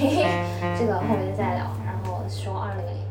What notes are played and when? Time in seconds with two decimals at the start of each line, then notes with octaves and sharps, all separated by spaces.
0.23 F3
0.62 F3
1.00 D3
1.39 A#2
1.77 A2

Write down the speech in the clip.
这个后面再聊。然后说二零